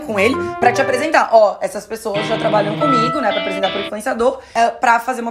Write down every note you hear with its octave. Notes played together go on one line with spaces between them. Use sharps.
C#6
F4
G#2 B2 G4
D5
D#3 E3 G4 C5
E5
D4
E4 D5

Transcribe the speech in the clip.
com ele, para te apresentar. Ó, essas pessoas já trabalham comigo, né, para apresentar pro influenciador, é, para fazer uma